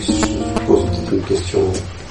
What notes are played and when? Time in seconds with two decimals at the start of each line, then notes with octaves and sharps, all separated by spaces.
0.08 A2 D#4
0.40 A#3
0.55 E4
0.71 F3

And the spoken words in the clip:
Je pose peut-être une question